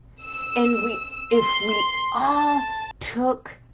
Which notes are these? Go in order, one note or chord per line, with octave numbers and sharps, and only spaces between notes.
E6
C6
A5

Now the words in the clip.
And we, if we all took